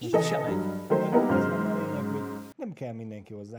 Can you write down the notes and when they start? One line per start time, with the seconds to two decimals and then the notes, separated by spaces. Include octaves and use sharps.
0.13 E3 A4 D#5 G#5
0.47 G2 F#3
0.90 D#3 F#3 A3 C5
1.12 A#3 B3 D#4 E4 G4 A#4
1.30 G#2 C#3 F#3 C5 F6